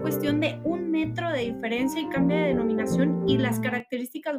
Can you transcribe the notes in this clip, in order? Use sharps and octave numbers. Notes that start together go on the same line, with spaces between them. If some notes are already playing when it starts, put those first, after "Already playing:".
Already playing: C3 G3 C4 A4 A#4
D4
A#2
G3 C4
A#2
G3
C4
G2 D#4
F4
F3 A#3 D4
G4
G4
G2 A4
C4
F3 A#3 D4
C4
G3
A#2 A3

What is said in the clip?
cuestión de un metro de diferencia y cambia de denominación y las características